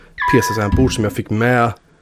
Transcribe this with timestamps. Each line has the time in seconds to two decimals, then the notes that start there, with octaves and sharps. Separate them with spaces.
0.18 B5 G#6 A6
0.72 C4 C#4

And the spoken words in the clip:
PC-tangentbord som jag fick med